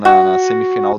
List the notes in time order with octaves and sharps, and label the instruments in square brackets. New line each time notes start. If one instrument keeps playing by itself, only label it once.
[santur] F#4